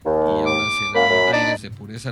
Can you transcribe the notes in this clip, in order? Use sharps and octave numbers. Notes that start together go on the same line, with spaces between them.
D#2
D6
F#2 A#3 B5
F#2
D4 D#4 D5